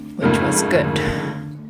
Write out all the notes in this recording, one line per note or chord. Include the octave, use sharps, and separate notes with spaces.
F2 G#2 C#3 A3 A#3